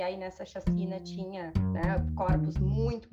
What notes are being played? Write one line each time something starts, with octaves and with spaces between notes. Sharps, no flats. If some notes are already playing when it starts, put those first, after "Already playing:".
F3
F#2
E3
D#2
D#3 D4
C#2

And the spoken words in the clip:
aí nessa chacina tinha né, corpos muito,